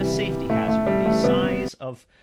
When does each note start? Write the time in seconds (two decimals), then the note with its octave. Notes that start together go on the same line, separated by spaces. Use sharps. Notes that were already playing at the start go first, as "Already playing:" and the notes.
Already playing: C3 E3 G3
0.13 E3
0.31 E3
0.50 A2 A3
0.68 A2 A3
0.87 A2 G3
1.06 E3 A3
1.24 C3 G3 B3
1.43 C3